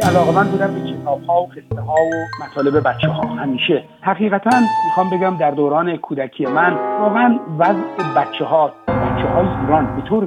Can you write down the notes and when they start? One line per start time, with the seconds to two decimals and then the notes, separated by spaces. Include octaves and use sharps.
0.01 F#2 C3 E3 B3 D#4
1.71 A2
1.97 A#6
2.12 G6
2.33 C6
2.59 E6
2.76 A#2
3.03 D#3
3.23 A#3
4.51 A5
6.45 C3 G#3 F#4 B4
7.63 G#2 C#3 E4
7.99 A2 G5 A5 D#6
8.88 G#1 C#2 B2 C5 F5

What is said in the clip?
علاقه من بودم به کتاب ها و قصه ها و مطالب بچه ها همیشه. حقیقتا می‌خوام بگم در دوران کودکی من واقعا وضع بچه ها بچه های ایران به طور